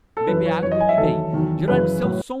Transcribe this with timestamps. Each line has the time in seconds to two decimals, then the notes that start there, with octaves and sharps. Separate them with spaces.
0.17 A4
0.28 F#2 E3 B4
0.45 C#5
0.63 F#2 E3 C#5
0.72 D#5
0.80 G#5
0.89 E5
0.98 E2 D#3 F#3 A4
1.33 E2 D#3 F#3
1.68 F#2 C#3 E3 B4
2.03 A2 F#3